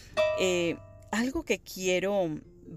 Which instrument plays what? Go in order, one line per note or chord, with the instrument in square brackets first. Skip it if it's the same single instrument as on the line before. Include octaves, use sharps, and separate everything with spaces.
[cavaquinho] D#5 E5 B5 D6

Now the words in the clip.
Eh, algo que quiero